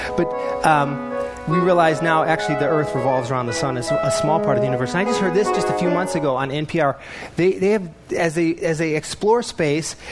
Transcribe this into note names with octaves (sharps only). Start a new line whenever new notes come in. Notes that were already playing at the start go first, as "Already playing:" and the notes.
Already playing: G#3 B3
C#3 C#5
B3
B3 C#5
C#3 F#4
G#3 A4
G#3
F#5
E5
F#5
E3 E5
C#5
E3 D5
E3 B4
G#3 E5
G#3
B3
B3 G#4
G#2 F#4
G#4
F#4
F#2 D4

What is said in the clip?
But um, we realize now actually the earth revolves around the sun as a small part of the universe. And I just heard this just a few months ago on NPR. They, they have, as they, as they explore space